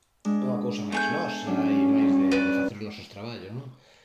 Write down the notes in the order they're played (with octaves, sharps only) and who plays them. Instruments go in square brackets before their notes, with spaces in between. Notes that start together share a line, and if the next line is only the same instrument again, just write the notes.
[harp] G#3 D4
[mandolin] A3 G#4 G6 [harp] B3
[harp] F#3 D4 [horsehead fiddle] C#4
[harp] G2
[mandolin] B4 D5